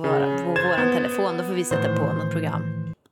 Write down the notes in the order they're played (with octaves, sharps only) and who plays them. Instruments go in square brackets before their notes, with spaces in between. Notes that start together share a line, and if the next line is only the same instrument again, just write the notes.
[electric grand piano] C#3
[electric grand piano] C5 G#6 E7 [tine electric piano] A6
[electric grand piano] B3
[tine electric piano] A2 D#3 E3 [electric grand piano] C5 C6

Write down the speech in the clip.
våra, på våran telefon. Då får vi sätta på något program.